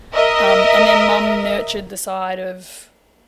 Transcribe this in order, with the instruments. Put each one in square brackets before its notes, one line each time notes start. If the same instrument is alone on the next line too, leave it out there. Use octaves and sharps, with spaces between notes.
[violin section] A#4 D#5 E5